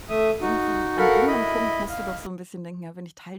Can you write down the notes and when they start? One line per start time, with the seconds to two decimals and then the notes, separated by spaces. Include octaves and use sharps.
0.09 A3 E5 D#6
0.41 D#4 F#4
0.98 F#4 A4 A#4 F5 F#5 B5
1.27 E4 D#5 B5
1.89 F5